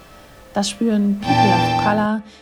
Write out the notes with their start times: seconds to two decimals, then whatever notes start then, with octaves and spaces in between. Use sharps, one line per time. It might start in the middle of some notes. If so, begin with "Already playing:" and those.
1.24 A#1 E2 G5 A5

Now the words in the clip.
Das spüren People of Color